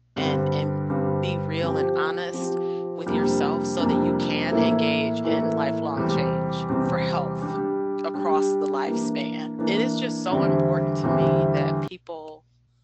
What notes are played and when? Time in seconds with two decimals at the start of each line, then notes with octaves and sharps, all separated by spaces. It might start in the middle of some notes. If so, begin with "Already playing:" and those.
0.16 G2 D3 G3 C4
0.89 G2 D3 G3 C4
1.61 F3 C4 G4
2.34 F3 C4 G4
3.06 F2 C3 G3 A#3 D4
3.79 F2 C3 G3 A#3 D4
4.51 A2 E3 A#3 E4 A4
5.24 A2 E3 A#3 E4 A4
5.96 E2 C3 G3 C4 G4
6.69 E2 C3 G3 C4 G4
7.41 G3 D4 G4
8.14 G3 D4 G4
8.86 E3 A#3 D4
9.59 E3 A#3 D4
10.31 E2 D3 G3 C4 E4
11.04 E2 D3 G3 C4 E4